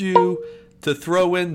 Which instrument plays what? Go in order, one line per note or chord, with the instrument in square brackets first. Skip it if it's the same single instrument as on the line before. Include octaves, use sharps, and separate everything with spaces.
[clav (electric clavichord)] A#4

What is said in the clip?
you to throw in